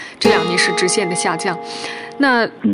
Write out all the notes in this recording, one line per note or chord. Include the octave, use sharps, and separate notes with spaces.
A#3 G#4